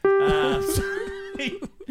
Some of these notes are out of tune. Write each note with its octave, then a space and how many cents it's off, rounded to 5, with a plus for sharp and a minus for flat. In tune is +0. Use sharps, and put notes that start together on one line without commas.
G4 +0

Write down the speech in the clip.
Uh, so he,